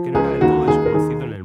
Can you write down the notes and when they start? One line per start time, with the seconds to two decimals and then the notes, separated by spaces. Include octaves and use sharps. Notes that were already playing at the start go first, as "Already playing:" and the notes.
Already playing: F3
0.15 C#2 G#4
0.41 D#2 F#4
0.68 D#2 G#4
0.86 A#4
0.94 D#3 G#4